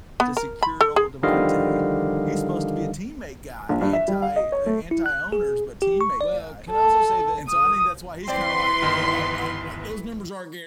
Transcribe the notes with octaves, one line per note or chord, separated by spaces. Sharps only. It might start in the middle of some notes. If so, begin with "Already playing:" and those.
B3
A#4
B5
A4
G#4
D3 D#3 F3 G3 D#5 F5
A#1
G2
E5
G3
F5
D#5
C#5
A3
E4
F#6
G#4
G4
C#6
D5
A4
D#6
E3 C4 B4 D5 C6
G1 D#3